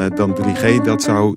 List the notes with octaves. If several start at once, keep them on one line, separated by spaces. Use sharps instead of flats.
D4
C4
B3
C4
C#4
D4
C#4
D4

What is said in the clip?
uh, dan 3G dat zou